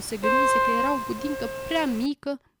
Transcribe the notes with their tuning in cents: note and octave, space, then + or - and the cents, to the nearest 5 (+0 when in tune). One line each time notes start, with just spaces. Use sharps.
C5 +5
C5 +30